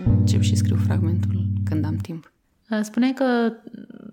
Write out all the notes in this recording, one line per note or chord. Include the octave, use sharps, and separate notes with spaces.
G2 A#2